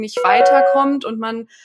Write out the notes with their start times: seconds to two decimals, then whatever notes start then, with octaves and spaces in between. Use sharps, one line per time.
0.17 B4
0.29 F#5
0.41 C#5